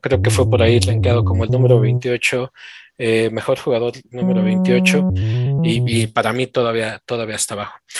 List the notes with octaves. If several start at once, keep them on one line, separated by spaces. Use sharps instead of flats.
F#2
A2
F#2
A2
F#2
A2
F#2
A2
F#2
A2
F#2
B2
F#3
F#2
A2
B2
C#3
E3
B2
A2